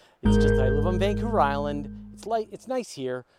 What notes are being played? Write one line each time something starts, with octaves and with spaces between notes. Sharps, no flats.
G1 G#2 G#3 A#4 G6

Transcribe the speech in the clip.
It's just I live on Vancouver Island. It's light. It's nice here.